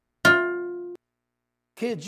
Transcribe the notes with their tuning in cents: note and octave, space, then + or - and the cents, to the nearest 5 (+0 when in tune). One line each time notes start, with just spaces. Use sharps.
F4 +15